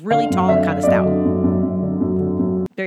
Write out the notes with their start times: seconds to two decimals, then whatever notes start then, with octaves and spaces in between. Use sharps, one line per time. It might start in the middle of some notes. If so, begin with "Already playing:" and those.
0.11 D3 F5
0.30 F#2
0.49 D3 E5
0.68 D3
0.83 D5
0.87 F#2 D#5
1.06 D3
1.25 F#2
1.44 F#2
1.63 F#2
1.82 D3
2.01 F#2
2.20 D3
2.39 F#2